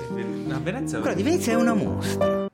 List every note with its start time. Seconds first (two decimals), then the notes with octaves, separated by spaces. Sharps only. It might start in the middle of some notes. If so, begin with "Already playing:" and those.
Already playing: A#4
0.10 G3
0.28 D#3
0.46 D#2
0.63 D#2
0.80 D#3
0.99 G2
1.15 G1
1.33 G3
1.50 D#3 C5
1.69 G2
1.86 G1
2.04 G3
2.21 G3 D5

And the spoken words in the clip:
di- A Venezia Quella di Venezia è una mostra.